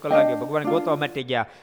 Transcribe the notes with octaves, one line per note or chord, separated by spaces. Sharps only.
D4 D#5 G5
D4 F4